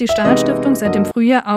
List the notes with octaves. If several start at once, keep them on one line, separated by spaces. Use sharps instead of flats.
E5
C3 E3 G#3 B3 D#4 D#5
G2 D3 F#3 A#3 D#5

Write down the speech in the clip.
die Stahlstiftung seit dem Frühjahr